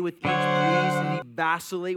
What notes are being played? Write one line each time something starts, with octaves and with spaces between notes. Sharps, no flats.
D3 F#3 C5 C#5 F#5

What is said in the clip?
with each breeze? Did he vacillate